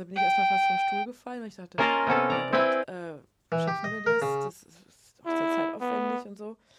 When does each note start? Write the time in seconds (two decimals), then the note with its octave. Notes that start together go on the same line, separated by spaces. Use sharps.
0.16 G5
1.78 A#3 C#4 F4 A#4 D#5 A5
2.07 C3 B3 C#4 A4
2.30 D5 A#5
2.53 C4 E4 B4 G5 G#5
3.52 E3
3.68 G4
3.84 D#5
4.06 A#4
4.22 C#3
5.26 E4
5.81 B3